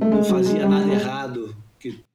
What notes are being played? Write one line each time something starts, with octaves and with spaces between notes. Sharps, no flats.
A3
G#3
F#3
G#3
G3
G3
G#3